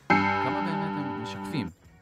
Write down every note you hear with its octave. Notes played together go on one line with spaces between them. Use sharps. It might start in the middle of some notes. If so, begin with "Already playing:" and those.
G2 G#5 E6 G6 C7 C#7